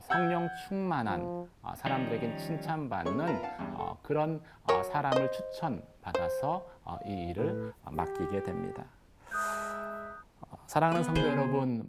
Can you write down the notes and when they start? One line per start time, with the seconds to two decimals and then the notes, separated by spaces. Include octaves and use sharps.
0.10 F#5 E6 G6 G#6
1.08 F3
1.86 D#3 F3 G3 C#4 D#4
3.05 C#3 A3 C#5 C#6
3.27 F4 A#4 B4 E5 A5 A#5
3.43 F5 F#5 A5
3.59 E2 G2
3.79 A4
4.69 F#3 A#4 C#5
5.12 C5 D#5
6.15 C5
6.88 F5
7.38 A2 B4
7.94 G4
9.31 G#3 E5 D#6 F#6 G6
10.92 B3 B4
11.15 D3 B3 G#4 C5